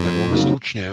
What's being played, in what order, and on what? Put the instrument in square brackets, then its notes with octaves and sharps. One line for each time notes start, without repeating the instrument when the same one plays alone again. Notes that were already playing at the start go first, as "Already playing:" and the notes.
Already playing: [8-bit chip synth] F2
[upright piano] C#3 F#3 A#3 D#4